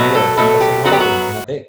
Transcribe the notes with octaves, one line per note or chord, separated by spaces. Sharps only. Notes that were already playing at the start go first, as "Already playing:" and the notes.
Already playing: B2 F#3 A3
A4
B2 F#3 A3 A4
G4
F#2 F#3 B3 F#4
G4
F#4